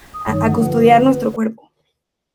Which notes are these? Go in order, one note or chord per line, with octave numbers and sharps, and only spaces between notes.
D#6
G2 D#3 C#5
D3 F3 A3 F#5
B4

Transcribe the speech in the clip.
a, custodiar nuestro cuerpo.